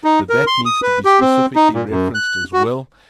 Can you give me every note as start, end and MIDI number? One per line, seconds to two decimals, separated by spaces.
0.04 0.20 63
0.30 0.45 70
0.47 0.61 84
0.65 0.81 87
0.82 0.99 71
1.05 1.20 67
1.20 1.46 60
1.56 1.69 63
1.74 1.84 46
1.89 2.08 42
2.14 2.44 90
2.53 2.63 66